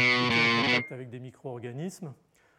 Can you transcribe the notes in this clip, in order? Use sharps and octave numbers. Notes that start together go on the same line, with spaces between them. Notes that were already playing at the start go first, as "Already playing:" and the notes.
Already playing: B2
A#2
C#3
B2